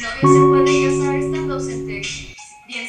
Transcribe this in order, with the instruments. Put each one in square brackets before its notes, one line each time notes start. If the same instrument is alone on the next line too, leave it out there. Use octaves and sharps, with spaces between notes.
[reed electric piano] D3 C#4 F#4 C#6